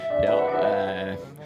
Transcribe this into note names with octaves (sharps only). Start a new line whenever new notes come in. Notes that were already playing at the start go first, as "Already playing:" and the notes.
Already playing: E5
D5
B4
C5 F#5
D5
B4 E5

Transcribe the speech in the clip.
Ja, äh,